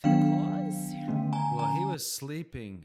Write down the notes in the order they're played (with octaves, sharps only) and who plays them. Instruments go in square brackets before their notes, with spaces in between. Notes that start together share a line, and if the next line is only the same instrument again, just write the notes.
[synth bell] D#3 F#3 B3 D4 F5 G5
D3 F3 A3 C#4
G#5 A#5
G#5 A#5